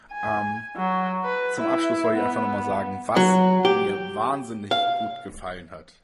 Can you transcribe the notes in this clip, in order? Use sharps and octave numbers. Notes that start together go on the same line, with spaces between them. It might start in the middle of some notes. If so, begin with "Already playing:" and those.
G#5
F#3
B4
E4
B3
F#3
G4
F5